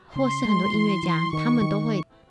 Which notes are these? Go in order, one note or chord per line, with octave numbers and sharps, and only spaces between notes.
C#3 C6
G#3
E3
E3
D#3 C#6
D#3